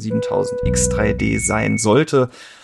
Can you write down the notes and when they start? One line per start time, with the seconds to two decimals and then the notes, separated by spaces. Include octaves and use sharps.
0.10 B4
0.63 E1 B1
1.19 C#7